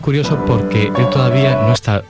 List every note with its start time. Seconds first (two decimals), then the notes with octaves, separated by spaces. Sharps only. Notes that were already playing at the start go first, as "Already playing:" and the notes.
0.23 F#2 D3 G3 B4
0.95 C#5
1.31 E5
1.49 B4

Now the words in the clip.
curioso porque él todavía no está